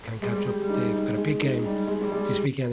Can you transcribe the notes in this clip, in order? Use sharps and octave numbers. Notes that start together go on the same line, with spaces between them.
G3 G#3
G4
G3
D#4
D#4
G#3
D#4
G3 D#4
G#3
G3
G#3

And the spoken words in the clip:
can't catch up. They've got a big game this weekend